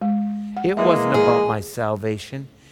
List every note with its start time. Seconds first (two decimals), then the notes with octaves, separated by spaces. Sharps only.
0.01 G#3
0.57 F#5
0.77 E3 G#3 A#3 E5
1.14 G#4